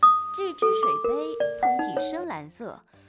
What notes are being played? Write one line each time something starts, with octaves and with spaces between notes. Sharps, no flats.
D#6
A4
D6
A#4
D5
F#5
D#4
C#5